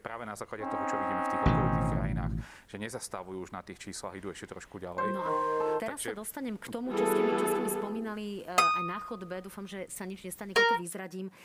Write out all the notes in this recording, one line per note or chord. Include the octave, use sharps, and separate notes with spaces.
C4 C#4 D#4
A1 B2 D#3
C5
D#3
A4
E3 G3 B3 F#4 G#4 A4
D#6
A#4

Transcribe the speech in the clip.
práve na základe toho, čo vidíme v tých okolitých krajinách, že nezastavujú už na tých číslach, idú ešte trošku ďalej. No a teraz Takže... sa dostanem k tomu, čo ste mi, čo ste mi spomínali eh, aj na chodbe. Dúfam, že sa nič nestane, keď to vyzradím.